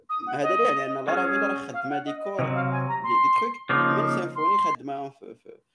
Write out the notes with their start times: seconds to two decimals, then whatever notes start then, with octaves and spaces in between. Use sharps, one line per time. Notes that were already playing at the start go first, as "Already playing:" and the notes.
0.10 D#6
0.27 F#5
0.43 D#5
1.08 F#3 C#4 G#4
1.74 F5
1.89 F#5
2.06 D#5
2.23 D#5
2.39 C3 F#3 C4 D#5
2.55 F5
2.72 G#5
2.88 A#5
3.04 C6
3.69 C#3 F3 A#3 D#4
4.36 C6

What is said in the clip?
هذا ليه؟ لأن Laravel راه خدمة des cores des, des trucs من Symfony خدماهم في, في,